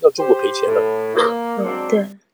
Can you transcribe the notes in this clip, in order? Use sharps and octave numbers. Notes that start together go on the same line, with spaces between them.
G4 C5
A2
A#3
F#3 G#3 C4 D4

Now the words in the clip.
要中国赔钱的。对对，